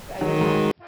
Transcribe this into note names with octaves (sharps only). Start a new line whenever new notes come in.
D#3 F#3
G#2